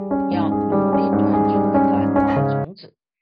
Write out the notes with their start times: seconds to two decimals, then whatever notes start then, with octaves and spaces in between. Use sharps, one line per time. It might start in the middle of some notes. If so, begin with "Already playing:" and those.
Already playing: G3 G#4
0.11 C#4
0.31 G#2
0.52 G#4
0.72 G3
0.93 C#4
1.12 G#2
1.34 G#4
1.54 G3
1.74 C#4
1.95 G#2
2.16 C#4
2.36 C#3